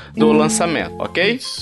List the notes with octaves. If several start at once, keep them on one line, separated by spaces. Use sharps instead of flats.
A3 F4 G#5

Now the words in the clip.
do lançamento, ok?